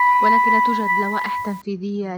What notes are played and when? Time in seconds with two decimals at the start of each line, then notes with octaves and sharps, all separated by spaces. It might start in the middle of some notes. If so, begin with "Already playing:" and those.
Already playing: B5
0.88 B5